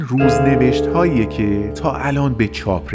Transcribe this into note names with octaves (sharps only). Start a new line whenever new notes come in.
D2 G#4 F5 D#7 E7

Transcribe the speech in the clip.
روزنوشت هایی که تا الان به چاپ